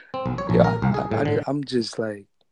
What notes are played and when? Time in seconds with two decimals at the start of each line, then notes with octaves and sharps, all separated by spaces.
0.14 C4
0.26 B1
0.38 C#5
0.50 A#1
0.64 A#4
0.82 C2
0.94 G#4
1.11 A2
1.25 D3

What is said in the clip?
yo, I, I, I just, I'm just like,